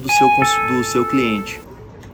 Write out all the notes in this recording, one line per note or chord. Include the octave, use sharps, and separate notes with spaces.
G#5
A4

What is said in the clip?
do seu, do seu cliente.